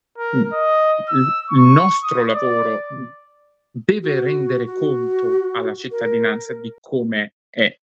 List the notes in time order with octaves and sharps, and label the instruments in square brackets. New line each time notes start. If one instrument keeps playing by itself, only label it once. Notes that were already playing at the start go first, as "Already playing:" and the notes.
[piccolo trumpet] A#4
D#5
E6
C#6
D#6
D5
[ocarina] F#4
F#4
A#4